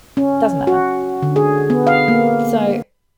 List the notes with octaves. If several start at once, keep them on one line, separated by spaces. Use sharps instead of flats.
C#4
F#4
D3
G#4
B3
F5
A#3